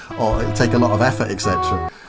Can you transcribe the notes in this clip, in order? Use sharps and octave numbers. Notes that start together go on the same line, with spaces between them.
G#2 E4
E2 F#4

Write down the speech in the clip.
or it'll take a lot of effort, etc.